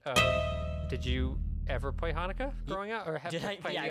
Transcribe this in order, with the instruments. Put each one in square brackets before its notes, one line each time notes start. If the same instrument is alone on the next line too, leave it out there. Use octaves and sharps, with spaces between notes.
[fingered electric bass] D#1 A#1 [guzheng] D#5 E5
[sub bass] C#2
E1